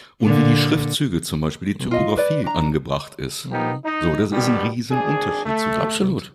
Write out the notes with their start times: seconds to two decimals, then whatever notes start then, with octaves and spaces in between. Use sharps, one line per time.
0.22 A#2 D3
1.91 F4 D#5 F5
2.17 B4 D5
2.44 D4 A#5
3.51 F3 B3 D#4 G4 A#4
3.85 D#4
4.32 B2 D#3 G3
4.90 G#1 D4 G#4
5.45 A3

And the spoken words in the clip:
und wie die Schriftzüge zum Beispiel, die Typografie angebracht ist. So, das ist ein Riesenunterschied zu Deutschland. Absolut.